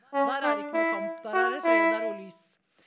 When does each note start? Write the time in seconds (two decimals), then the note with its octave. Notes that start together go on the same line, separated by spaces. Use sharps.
0.14 C#4
0.43 D4
0.74 E4
1.34 F#4
1.64 E4